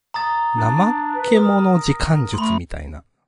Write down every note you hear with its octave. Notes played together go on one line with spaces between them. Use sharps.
A#5 D#6 A6
D4
B4
A#4 D#6
A3 B5 C6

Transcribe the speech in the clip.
怠け者時間術みたいな